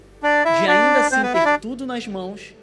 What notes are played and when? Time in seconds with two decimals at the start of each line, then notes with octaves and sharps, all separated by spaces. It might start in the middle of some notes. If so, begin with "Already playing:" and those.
0.23 D4 D5
0.45 E4 E5
0.67 D4 D5
1.11 C4 C5
1.23 B3 B4
1.34 E4 E5
1.45 D4 D5